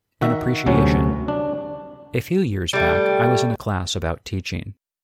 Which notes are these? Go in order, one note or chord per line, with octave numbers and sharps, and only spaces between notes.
D#3 F#4 E5
D2 C3 F#3 C#4
D4
G3 A3